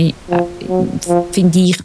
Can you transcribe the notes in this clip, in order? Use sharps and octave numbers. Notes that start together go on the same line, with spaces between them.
F3
F#3
F3